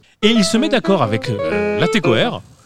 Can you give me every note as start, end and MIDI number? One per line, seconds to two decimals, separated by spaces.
0.22 0.34 69
0.35 0.52 76
0.54 0.74 56
0.84 0.96 64
1.03 1.20 60
1.26 1.37 71
1.39 1.51 73
1.51 1.80 56
1.82 1.96 69
2.04 2.16 53
2.22 2.29 52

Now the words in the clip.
Et il se met d'accord avec euh, la TECOR